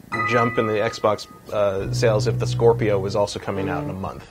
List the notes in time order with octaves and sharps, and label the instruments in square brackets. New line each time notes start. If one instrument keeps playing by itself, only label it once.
[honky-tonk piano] D#6 B6
[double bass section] B1
[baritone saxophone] D3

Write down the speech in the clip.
jump in the Xbox uh, sales if the Scorpio was also coming out in a month.